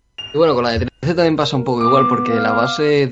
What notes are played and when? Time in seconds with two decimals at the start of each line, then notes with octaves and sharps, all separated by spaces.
0.18 F7
1.14 A#4
1.81 B3 D6
2.29 F5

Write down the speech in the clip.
Y bueno, con la de 13 también pasa un poco igual, porque la base es